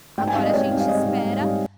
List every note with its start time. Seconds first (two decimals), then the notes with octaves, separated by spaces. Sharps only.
0.18 G#2 G5
0.28 G#5
0.35 G3 C4 D#4 F5
0.44 D#5
0.53 G#2 C#5
0.71 G3 C4 D#4
0.80 F5
0.87 G#2 D#5
1.05 G3 C4 D#4
1.23 G#2
1.41 G3 C4 D#4